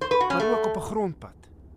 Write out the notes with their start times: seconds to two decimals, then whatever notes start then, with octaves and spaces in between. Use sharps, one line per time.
0.01 C5
0.11 B4
0.20 F#4
0.30 C#4
0.40 A3